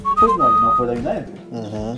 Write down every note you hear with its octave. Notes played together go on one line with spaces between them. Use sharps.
C#6
D#6
C6
D#6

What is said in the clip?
pues no hay una afuera y una adentro.